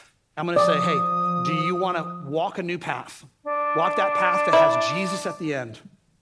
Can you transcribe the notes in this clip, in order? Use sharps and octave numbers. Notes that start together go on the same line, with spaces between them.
F3 D5 D#6
D4
E4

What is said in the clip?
I'm going to say, hey, do you want to walk a new path? Walk that path that has Jesus at the end,